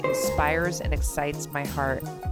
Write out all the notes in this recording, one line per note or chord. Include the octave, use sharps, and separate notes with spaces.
C5